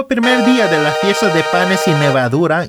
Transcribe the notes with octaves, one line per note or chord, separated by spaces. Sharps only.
A#4 D#5 G5